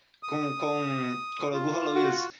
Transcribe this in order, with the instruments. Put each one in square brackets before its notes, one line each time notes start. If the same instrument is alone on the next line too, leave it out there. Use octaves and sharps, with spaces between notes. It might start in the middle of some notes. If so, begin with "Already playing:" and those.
[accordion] D#6
F4
[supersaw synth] F#4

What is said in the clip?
con, con, con los Buffalo Bills.